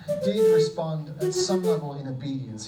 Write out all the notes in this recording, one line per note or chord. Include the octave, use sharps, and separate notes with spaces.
D5
C5
A4
F#4
F#4
F#4
A4